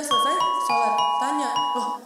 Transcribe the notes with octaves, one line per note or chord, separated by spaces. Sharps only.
C#6
B5
G#5
B5
B5